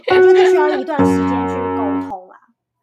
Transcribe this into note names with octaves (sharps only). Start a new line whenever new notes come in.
F#4
F#2